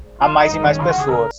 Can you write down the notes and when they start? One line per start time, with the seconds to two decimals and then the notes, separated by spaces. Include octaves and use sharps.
0.20 F#3 F4
0.35 F#3 D#4
0.50 G#2 D#4
0.65 D#3 C#4
0.79 C#3 F4
0.89 F#4
0.94 C#3
0.99 G#4
1.09 C#3 A#4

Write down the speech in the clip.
a mais e mais pessoas.